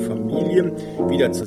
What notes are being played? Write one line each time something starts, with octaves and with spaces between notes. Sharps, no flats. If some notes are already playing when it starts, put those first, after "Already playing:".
Already playing: A#2 F#3 A3
A1 A2 A3 D#4 A#4
F#2 F3 C4 D#4 A4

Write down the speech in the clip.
Familien wieder zur